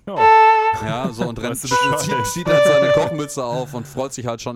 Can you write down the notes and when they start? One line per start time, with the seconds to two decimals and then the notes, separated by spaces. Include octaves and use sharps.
0.18 A4
1.71 B4
2.09 B4
2.47 D5